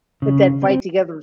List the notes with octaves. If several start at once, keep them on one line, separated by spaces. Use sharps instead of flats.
C#3
C4